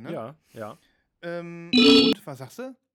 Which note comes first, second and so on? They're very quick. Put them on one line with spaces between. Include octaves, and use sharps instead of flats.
B3 A4 C#4